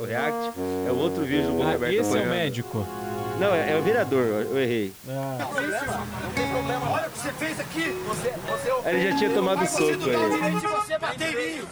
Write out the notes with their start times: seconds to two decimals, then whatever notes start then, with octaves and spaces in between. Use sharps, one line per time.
0.14 A#3
0.54 F#2
1.27 E2
1.94 G#2
2.58 A#1 G#2 C4 F4 F#4 G#4
5.58 F#6 G6
5.86 E1 A#2 G#3
6.37 C#3 C#4 C#5
6.82 G#2 D3
7.86 F#4
8.48 C#5
8.93 C#4
9.11 C#4
9.31 F#4
9.60 F5
9.78 F#4
10.22 D#4
10.41 F3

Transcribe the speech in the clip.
o react. É o outro vídeo do Boca Ah, Aberta esse é o apanhando. médico? Não, é, é o vereador, eu errei. Ah. Não tem problema, não tem problema. Olha o que você fez aqui. Você, você Ele já tinha tomado você soco aí. mim.